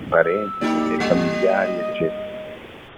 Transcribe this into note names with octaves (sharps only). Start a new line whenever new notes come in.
E6
A#3 D#4 G4 D5
G3 D#5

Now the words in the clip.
parenti, i miei familiari, eccetera.